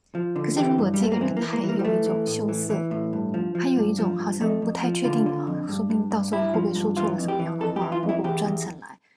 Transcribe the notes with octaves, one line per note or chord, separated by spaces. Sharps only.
F3
D3
E3 G4
G2
G3
G2 A3
A#3
E3 C4
A#3
E3
A#3
E3
A#3
G3
E3 A3
E3
A2
E3
E3
A2
G2
F3
F3
G2
F3
G2
F2 A3
F2
F3
D3 F4
D3
F2
G2
G2
G2
G2 E4
F3
G2
E3 F4
F2
G4
E3
F2 A4
G4
E3
F4
F2
E4
E2 G4
E2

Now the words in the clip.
可是如果这个人还有一种羞涩，还有一种好像不太确定啊，说不定到时候会不会说错了什么样的话？如果我专程来，